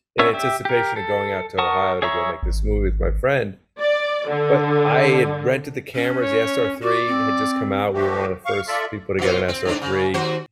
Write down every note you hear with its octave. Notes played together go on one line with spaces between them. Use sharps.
B3 C#4 D4 C#5 E5
G4 E5
G4 A#4
A4
A#4 F#5 A5 C#6 D#6
G#4 C#5 E5 A#5 C#6
G#1
D5
D3
C#4
C#5
F#4 D5
C4
F3 A3 F#4 G4
F5 C#6
F4 A4 D5 E5
B2 F4
C4
G#2 D4
C#3
D#2 F#4 C5